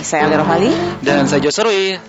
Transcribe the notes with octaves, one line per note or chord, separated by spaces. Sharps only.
G1 G2 D3 G3 A4
G4
E4
F4
G1 G2 D3 G3 E4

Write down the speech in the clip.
Saya Ali Rohali. Dan saya Joserui.